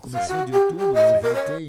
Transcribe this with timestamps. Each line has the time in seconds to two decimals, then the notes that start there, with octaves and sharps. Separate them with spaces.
0.14 F5
0.28 F#4
0.52 G4
0.78 G4
0.94 D#5
1.23 A#4
1.35 C#5